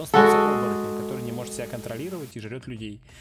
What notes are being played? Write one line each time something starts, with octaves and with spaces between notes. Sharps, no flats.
G#3 F#4 A4